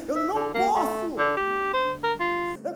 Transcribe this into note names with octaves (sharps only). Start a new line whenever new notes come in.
E5
D3
A#3
A3
D3
G4
C5
A#4
F4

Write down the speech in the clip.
Eu não posso. Eu